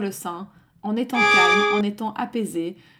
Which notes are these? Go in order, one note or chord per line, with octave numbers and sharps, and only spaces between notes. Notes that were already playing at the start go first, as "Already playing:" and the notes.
G#4 D6